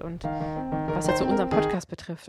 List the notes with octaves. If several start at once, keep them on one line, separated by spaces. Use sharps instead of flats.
D#3 F5
D#3
C4
D#3
D#3 A#4
D#3 C5
C4
A#4
C4
D#3 G#4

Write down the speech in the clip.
Und was jetzt so unseren Podcast betrifft.